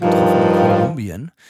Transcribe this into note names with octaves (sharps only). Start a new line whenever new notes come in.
G2 D#3 F3